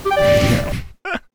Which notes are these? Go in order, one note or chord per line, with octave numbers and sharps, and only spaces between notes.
G4
G5
D5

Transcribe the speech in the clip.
Yeah.